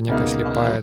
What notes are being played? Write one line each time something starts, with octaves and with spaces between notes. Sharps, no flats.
C#2 B2 A#3 D#4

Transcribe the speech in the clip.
некая слепая